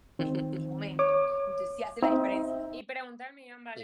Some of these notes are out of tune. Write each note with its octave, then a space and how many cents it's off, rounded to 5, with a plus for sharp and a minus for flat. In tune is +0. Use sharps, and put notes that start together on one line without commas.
D#3 +5 C4 +0
C#5 +0 D6 +35
C4 +0 D#4 +25 E5 +0